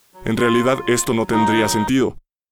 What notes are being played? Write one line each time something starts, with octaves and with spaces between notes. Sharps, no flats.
F#3
A#2 F4
F#3
A#2
F#3
D#2 D#4
D#3 F#3